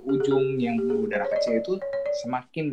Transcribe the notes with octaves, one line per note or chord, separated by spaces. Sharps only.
G4
G#4
G4
G4
G#4
C5
C#5
D#5
D5
D5
C#5
C#5
D5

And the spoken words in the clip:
ujung yang pembuluh darah kecil itu semakin